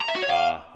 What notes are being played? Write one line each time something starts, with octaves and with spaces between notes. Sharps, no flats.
A#5
E5
F#4
C#5
F5